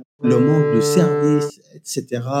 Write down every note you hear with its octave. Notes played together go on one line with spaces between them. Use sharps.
D3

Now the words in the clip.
le manque de services, etc.,